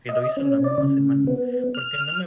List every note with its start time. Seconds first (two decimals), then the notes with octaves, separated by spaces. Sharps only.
0.09 D#5
0.37 C#4
0.64 D5
0.78 C#3
1.27 B3
1.74 F6